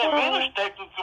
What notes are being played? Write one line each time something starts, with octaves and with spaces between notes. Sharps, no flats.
D#4
D4
C4